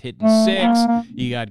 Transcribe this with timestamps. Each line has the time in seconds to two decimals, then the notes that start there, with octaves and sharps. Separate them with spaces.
0.23 A3
0.61 A#3
0.88 A#3